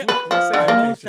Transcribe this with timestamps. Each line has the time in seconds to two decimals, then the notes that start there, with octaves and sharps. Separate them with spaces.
0.08 B4
0.31 F3
0.53 D3
0.68 A#3